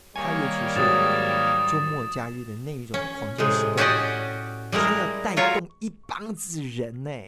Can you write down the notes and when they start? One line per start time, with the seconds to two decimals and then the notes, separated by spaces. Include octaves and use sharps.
0.16 D#3 G3 A#3 C#5 G#5
0.76 G#2 F#3 G#3 D#6 A6 E7
2.94 C#4
3.38 A2 C3 G#3
3.77 C#4 F#4 G4 D5 D#5
4.72 G3 G#3 E4 A#4
5.37 F#3 F4 C#5 A#5